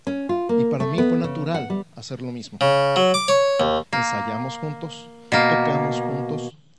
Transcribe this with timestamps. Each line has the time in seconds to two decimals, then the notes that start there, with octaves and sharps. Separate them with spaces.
0.07 C#4
0.29 F4
0.49 A#3
0.80 A3
0.98 B3
1.24 C#3
1.54 F#5
1.70 G3
2.61 C#3
2.96 F#3
3.14 D6
3.28 C#5
3.60 D#2
3.93 A#3
5.32 B2 A#3